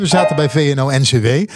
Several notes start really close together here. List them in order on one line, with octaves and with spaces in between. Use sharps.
F5 A5 D#5 C5